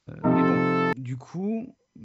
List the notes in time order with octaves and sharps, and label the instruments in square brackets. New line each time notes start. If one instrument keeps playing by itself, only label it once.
[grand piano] C3 F3 C4 D#4 [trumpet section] A4